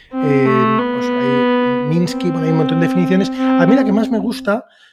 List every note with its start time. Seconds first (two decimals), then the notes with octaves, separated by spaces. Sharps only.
0.13 C4
0.45 A3
0.78 B3
2.07 C4
3.36 C4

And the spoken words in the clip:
eh, pues hay Minsky, bueno, hay un montón de definiciones. A mí la que más me gusta